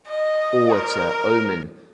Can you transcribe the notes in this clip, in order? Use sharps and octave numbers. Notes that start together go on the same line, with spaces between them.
D#5
A#4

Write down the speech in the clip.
or it's an omen